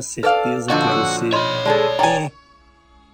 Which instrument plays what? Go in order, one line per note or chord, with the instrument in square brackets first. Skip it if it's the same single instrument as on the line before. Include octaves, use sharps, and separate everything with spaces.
[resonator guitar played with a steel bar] A4 D5 F5 [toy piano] B4
[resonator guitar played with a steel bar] A#2 D3 F3 [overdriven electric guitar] F#4 [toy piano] D#5 A5
[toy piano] A4 C#5 E6
[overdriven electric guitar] C#5 B5 [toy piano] D#5 C6
[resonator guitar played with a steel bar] G#3 G#4 A4 [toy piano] D5 A5
[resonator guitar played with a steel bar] D5 G#5 [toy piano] G5 A#5